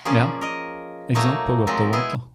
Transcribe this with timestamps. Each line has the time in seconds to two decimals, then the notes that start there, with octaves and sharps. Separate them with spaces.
0.05 F3 A#3 C#4 G#4 D5
0.41 A#4 D#5
1.15 F#3 A3 A#3 D#4 C#5
1.67 F3 F#3 G#3 C4 A#4
1.93 B3 E4 G#4